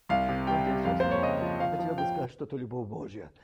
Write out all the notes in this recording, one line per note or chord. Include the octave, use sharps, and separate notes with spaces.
C2 F5
C3
G3 G5
G3
F2 F5
A#3 C5
C#5
C#3 D#5
F3
F3 F5
F3
F3 G5